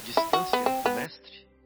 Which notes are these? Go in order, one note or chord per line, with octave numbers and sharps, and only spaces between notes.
E4
F#4
B3
C4
B3